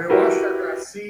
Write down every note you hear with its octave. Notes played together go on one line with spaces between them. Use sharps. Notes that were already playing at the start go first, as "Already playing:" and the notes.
E4 F#4 G4 A#4 B4